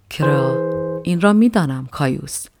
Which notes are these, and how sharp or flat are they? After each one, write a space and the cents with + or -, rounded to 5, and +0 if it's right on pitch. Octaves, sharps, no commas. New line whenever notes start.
E3 -20 G#4 +0 C5 +0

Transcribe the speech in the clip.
کرا این را می‌دانم کایوس.